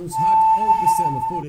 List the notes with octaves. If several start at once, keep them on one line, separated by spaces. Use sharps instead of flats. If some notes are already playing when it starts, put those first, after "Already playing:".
A5